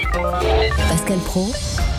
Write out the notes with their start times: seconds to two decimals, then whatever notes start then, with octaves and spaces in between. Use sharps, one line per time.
0.14 F3
0.40 F3 A4 A#4 C#5 E5
0.78 C3 D#3 E3 G#3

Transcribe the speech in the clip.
Pascal Pro,